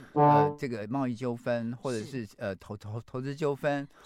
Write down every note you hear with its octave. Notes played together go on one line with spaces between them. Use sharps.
D3